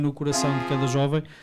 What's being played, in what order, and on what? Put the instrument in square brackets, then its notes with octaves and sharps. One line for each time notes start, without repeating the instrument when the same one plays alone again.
[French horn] F3 [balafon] C4 E5 F5 [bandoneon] F4 [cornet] G#4